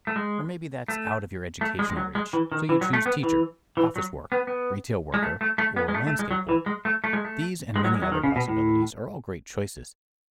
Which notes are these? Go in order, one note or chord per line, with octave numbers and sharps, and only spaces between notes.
A3
G#3
A3
A3
G#3
G#3
F#3
G#3
E3
D#3
E3
F#3
A3
B3
E3
E3
F#3
B3
B3
G#3
A3
A3
A3
B3
G#3
A3
A3
G#3
F#3
E3
G#3
A3
A3
G#3
A3
G#3
F#3
G#3
F#3
D#3
C#3
B2
A2